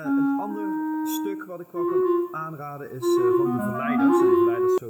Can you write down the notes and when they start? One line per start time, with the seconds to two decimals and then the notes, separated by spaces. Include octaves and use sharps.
0.04 C#4
0.47 D#4
1.75 F4
1.88 F#4
2.03 F4
3.02 F4
3.16 F#4
3.30 F4
3.45 B3
3.58 G#3
3.73 A#3
3.87 B3
3.98 C#4
4.09 F4
4.19 F#4
4.29 F4
4.51 F#4